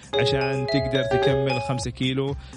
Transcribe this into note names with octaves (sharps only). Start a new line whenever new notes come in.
G#4 C#5
G#5
E5
C#5
G4
G#4 C#5
G#5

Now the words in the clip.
عشان تقدر تكمل خمسة كيلو